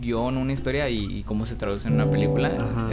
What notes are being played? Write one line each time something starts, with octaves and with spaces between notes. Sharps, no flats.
G2 D3 B3 C#4